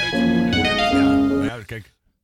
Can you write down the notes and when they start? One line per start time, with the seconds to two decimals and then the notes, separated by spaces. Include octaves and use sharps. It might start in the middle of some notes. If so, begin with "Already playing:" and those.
Already playing: G#5 B5
0.12 F#2 F3 A#3 C#4
0.52 B1 B2 G#3 D#4 F#5
0.65 D#5
0.78 F5
0.91 F#2 C#3 G#3 C#4
1.30 C#3 G#3 C#4